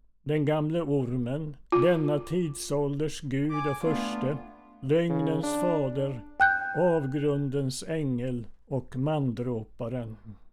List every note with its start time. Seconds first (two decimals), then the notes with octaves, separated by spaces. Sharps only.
1.72 F4
3.50 G#5 D6
3.83 A3 B3 D4 F4
5.09 C#3
5.43 D4
6.40 G5 F#6 G6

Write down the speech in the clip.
den gamle ormen, denna tidsålders gud och förste, lögnens fader, avgrundens ängel och mandråparen.